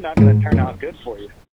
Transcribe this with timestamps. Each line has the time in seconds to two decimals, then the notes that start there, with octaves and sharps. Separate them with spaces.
0.17 G#2
0.52 F#2